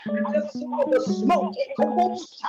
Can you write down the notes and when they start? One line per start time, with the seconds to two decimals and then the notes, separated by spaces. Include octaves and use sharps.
0.06 G#3 A3 D5
0.55 B3
0.87 D#4
1.06 G3 G#3 F#4
1.78 A3 B4 G#5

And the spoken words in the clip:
I just saw the smoke. It.